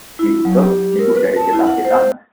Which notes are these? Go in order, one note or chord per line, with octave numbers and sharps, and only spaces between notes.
E4
F#3
G4
A#4
B4
A5
E4
F#5
C5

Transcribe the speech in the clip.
diutus, niku dari setan-setan.